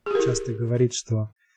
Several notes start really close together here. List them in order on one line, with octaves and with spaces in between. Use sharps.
G#4 G4 A#4 E4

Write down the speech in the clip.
часто говорит, что